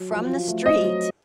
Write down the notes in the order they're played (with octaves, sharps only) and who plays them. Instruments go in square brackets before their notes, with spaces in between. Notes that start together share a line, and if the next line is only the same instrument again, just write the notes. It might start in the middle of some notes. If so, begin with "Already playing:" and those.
Already playing: [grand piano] F#3
F3
F4
A3
[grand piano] C4 [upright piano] D#5
[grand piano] F#3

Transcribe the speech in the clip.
from the street